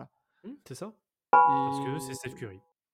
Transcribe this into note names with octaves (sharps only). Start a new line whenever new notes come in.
B4 G#5 B5 C#6